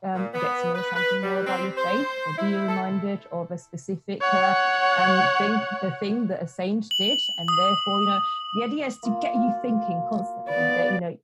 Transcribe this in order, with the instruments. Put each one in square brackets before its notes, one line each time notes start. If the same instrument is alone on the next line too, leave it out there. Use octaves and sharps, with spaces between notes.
[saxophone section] A#2
B3
B4
B4
G3
C4
C5
E4
A4
[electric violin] C#5 F#5
[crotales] F#7
D#6
[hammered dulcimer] A#3 F4
F4 F#4 F#5
[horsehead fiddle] B3 D5 [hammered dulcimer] B4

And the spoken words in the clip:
um, get to know something more about your faith, or be reminded of a specific uh, um, thing, a thing that a saint did, and therefore, you know, the idea is to get you thinking constantly that you know